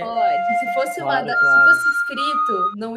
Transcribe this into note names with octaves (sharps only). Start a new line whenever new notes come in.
F5
F6
D#6